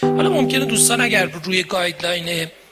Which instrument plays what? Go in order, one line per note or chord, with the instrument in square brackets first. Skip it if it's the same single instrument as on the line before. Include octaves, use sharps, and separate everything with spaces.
[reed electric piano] D#3 B3 G4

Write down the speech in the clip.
حالا ممکنه دوستان اگر روی guideline